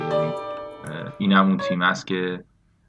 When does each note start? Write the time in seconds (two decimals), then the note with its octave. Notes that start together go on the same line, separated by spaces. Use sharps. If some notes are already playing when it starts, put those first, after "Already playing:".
Already playing: G4 A4
0.11 D5
1.59 C#5